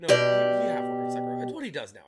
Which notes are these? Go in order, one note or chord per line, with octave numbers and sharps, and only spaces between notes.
B2 G4 D5